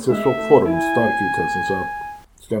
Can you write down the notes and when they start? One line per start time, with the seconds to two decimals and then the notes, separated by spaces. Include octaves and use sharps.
0.10 G#3 E5
0.37 A3
0.65 E4 G#5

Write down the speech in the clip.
ser så formstark ut hästen så att ska